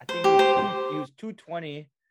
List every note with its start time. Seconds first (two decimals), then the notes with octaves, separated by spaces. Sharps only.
0.09 C5
0.24 G4
0.39 C5